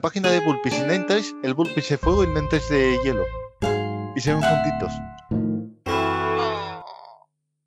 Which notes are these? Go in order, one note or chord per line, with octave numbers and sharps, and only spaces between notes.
G#4
D4
C5
A1 D#2 C5
G#2 F#3 G#4 F5 C6
D1 G#5
E5 F#5 C6
A2 D#3 F3
F#2 E3 C4 E4 F#4 A4 F6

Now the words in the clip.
página de Bulpix y Ninetales, el Bulpix de fuego y el Ninetales de hielo. Y se ven juntitos. Oh,